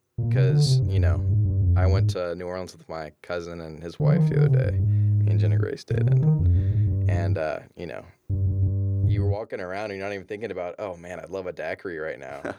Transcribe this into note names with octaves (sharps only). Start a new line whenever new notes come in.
A#2
C3
D3
C3
G2
F2
G2
G#2
G2
F2
F2
G#2
D3
F3
D#3
D3
C3
G2
G#2
A#2
C3
D#3
F2
G2
G#2
G2
G2
G2
G2
G2
G#2
G2